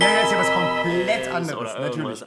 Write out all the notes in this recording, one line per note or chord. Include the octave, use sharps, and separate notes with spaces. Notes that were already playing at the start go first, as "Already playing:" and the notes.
A#4 D#5 G#5 A#5 B5 E6 B6 G7